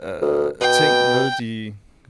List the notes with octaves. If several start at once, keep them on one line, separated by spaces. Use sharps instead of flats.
D2
B2 G5